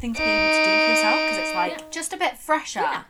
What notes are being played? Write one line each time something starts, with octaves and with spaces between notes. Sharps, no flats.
D#4 D7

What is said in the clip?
thing to be able to do for yourself because it's like Yeah. just a bit fresher, Yeah.